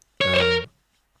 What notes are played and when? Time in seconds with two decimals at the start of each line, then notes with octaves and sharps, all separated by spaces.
0.21 C#5
0.34 C5
0.40 A#4